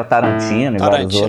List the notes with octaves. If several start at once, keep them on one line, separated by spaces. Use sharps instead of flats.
A2